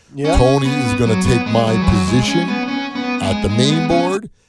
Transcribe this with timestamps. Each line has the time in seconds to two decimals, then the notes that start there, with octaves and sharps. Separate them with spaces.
0.25 C#4
0.65 B3
1.06 F#3
1.26 B3
1.46 G#3
1.67 F#3
1.82 E3
1.87 F#3
2.07 G#3
2.28 C#4
2.48 B3
2.68 C#4
2.95 B3
3.22 G#3
3.49 G#3
3.70 B3
3.90 C#4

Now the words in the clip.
Yeah. Tony is going to take my position at the main board,